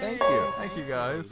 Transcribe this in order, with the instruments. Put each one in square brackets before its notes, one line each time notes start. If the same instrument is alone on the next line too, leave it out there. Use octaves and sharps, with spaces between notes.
[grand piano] C#5